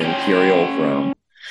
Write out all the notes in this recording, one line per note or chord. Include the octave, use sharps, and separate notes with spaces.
C#4 G5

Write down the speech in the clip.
imperial Rome.